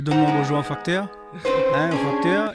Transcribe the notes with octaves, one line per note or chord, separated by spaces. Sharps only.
D#4 C5 F#5 A#5
G#3 B3
C4 C#4 B4 C5
C#4 D4 G#4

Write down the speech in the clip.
donne mon bonjour au facteur. Hein, au facteur.